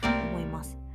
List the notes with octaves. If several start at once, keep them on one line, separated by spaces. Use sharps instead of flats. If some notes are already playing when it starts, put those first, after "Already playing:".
G3 A3 A#3 C4 A#4 D5